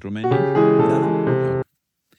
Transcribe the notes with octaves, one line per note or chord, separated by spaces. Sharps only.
F#4
C#3 G4
E3 G#3 G#4
C#3 A4
E3 G#3
C3